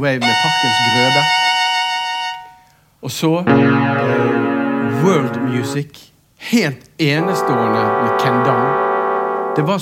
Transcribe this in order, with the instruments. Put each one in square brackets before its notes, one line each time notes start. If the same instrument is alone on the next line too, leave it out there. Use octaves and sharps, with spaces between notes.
[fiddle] F#5 A#5
[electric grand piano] A#2 C#3
[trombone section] F#3 A3 B3 C#4 G4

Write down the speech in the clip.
wave med Parkens grøde. Og så eh, world music. Helt enestående med Kendang. Det var